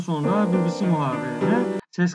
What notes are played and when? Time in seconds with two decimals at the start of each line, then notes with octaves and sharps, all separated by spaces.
0.23 A#3 C4 D4
0.46 B3
0.53 A#3 C4 D4
0.83 D#3
1.12 D4
1.41 E3 F#3 G3